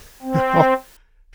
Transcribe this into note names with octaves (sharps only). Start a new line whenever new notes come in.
C4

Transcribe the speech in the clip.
Ja.